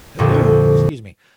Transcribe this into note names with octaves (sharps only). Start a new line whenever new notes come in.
C2 F2 A#2 D3